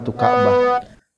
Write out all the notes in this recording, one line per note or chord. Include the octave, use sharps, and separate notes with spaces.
B3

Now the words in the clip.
tu ka'bah.